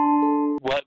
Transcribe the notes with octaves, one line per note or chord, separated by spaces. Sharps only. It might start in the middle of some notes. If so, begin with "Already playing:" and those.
Already playing: D4 A5 C6
A4